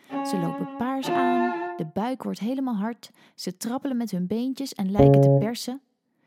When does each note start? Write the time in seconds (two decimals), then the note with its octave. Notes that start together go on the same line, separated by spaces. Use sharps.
0.11 C#4
1.04 F4 A5
4.99 C#3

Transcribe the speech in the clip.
Ze lopen paars aan, de buik wordt helemaal hard, ze trappelen met hun beentjes en lijken te persen.